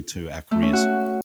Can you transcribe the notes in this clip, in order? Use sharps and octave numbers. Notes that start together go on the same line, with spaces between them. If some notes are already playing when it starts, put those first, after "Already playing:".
A3
C#4
F#4